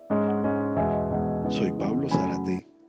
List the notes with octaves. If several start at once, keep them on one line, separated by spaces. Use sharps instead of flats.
G#2 G#3 C#4
G#2 G#3 C#4
E2 B2 G#3 E5 G#5
E2 B2 G#3
C#3 E3 G#3 B3
C#3 E3 G#3 B3
F#2 C#3 F#3 A3 C#4 G#5 B5